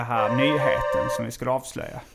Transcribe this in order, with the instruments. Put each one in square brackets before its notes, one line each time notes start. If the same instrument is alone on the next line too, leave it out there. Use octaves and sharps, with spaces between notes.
[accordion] C5 D5 A#5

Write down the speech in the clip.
här nyheten som vi skulle avslöja.